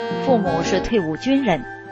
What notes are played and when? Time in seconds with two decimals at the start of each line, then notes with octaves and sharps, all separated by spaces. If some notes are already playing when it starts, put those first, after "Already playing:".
Already playing: A#3
0.11 F3
0.29 F3
0.46 C2 C#4
0.64 A#3 C#4